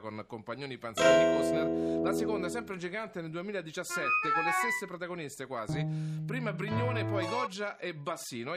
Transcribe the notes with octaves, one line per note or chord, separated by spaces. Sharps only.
E2 A#4 C5 E5
F4
D#6
A4
G#5
F#4
B5
D#3
A2 E4
C#5 A5 C#6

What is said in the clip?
con compagnoni Panzanini Kosner, la seconda sempre un gigante nel 2017 con le stesse protagoniste quasi, prima Brignone, poi Goggia e Bassino.